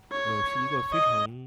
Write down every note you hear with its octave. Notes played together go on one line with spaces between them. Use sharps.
C#5
D#5